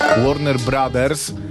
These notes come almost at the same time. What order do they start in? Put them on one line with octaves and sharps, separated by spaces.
D4 F#5 A4 F5 D#5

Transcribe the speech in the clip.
Warner Brothers